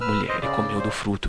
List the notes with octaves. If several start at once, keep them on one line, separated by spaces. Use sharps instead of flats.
B4 E6 F6
C5 D#5
C#3 D5
C5